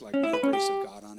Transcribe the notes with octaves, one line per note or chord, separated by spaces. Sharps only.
C#4
E4
B4
C#4
G4